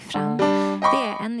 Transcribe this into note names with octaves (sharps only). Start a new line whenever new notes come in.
D3
G3 D4
D#5 G5 B5 C#6 D6